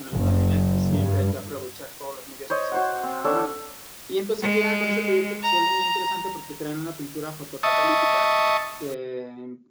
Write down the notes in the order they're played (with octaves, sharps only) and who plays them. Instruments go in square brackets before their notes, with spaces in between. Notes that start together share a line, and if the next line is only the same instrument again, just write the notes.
[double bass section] F#1
G2
[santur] C5 C#5 D#5
F#4 C5 F#5
C4
D4 A4 C#5
[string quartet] G#3
A#5
[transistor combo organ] D#5 E5 A5 C#6 D#6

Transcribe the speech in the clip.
en la misma línea, que siempre hay que aprovechar todos los medios que se nos ponen a la mano. Y entonces llegan con este proyecto que se vuelve interesante porque traen una pintura fotocatalítica que